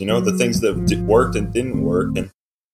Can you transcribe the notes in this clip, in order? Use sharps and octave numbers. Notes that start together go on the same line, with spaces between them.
F#3
G#1 F3
D1 D#3 A3 C4